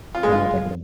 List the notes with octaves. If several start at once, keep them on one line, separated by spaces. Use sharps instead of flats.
F4
G#3
F4